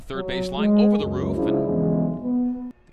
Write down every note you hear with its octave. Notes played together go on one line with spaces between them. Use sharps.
F#3
G#3
C#2 F#2
G#2 C#3 F3 D4 E4
B1 E2 C#3 E3 F3 G#3
B3